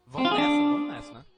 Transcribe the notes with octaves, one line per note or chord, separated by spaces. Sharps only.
C4
F4
G#4
D4